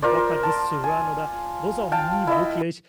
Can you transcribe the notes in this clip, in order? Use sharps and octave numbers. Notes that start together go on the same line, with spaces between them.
F4 A#4 C5 D5
A5
G#5
F5 G5 A5
E4 D#5 E5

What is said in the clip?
Bock hat, das zu hören oder wo es auch nie wirklich